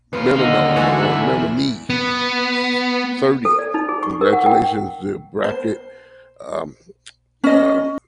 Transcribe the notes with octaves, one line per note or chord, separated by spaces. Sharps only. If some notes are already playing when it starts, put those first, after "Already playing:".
D#2 B3 F4
D3 A#3 D#4
E3 G#3 A3 F#4
E2 E4
B3
A4
D5
D#4
G#4
C#6
A#4
F#5
G5
C5
C#4 D#5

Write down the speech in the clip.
Memino or Memini, 30. Congratulations to bracket. Um, uh,